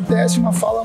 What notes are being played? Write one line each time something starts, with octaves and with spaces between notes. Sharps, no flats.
F3